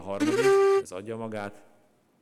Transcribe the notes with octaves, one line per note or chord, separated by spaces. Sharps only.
D4
D#4
G4
A#4
G4